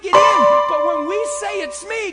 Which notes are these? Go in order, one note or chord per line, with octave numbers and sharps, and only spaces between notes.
D5 B5 C6